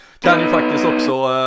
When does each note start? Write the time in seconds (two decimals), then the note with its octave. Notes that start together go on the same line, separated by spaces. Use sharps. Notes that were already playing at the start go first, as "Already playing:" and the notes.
0.25 B3 D#4